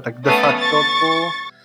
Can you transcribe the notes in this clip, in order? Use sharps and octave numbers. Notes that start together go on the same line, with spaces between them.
A3 B3 C#4 A4 F5 D#6
C#6 A6